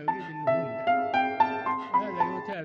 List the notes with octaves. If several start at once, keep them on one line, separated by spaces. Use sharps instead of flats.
A5
E5
F5
G5
A5
C6
B5
A5